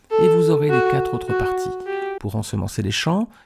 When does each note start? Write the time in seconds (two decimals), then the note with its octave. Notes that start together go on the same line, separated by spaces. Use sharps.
0.11 A4
0.70 F#4
1.28 F#4
1.87 G4